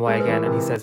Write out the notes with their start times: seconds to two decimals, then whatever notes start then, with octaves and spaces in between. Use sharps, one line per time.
0.07 G#3 A#4
0.20 B4
0.27 E3
0.33 A#4
0.46 C3 A#4